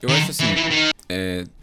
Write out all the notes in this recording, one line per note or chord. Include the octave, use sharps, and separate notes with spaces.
D#3
E3
E3
D#3